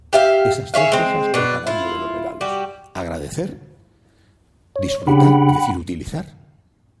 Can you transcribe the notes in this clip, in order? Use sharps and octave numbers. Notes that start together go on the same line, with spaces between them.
G4 E5 F5
G#4 C#5 E5 F5
G#3 C4
B2 D4
E4 F4
G3 F#4 G4
C#5
C#3 D4 G4 F#5 G5 B5